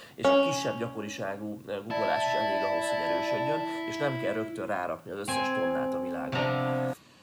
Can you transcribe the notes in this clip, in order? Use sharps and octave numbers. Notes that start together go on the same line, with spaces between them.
C#4
E4 D5 A5
C4 G#5
C3 F3 B3 D4 A#5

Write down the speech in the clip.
és kisebb gyakoriságú eh, googolás is elég ahhoz, hogy erősödjön, és nem kell rögtön rárakni az összes tonnát a világon.